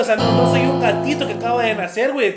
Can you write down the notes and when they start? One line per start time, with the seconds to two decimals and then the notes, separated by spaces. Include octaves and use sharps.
0.18 A1 F2 A2 E3 F4 B5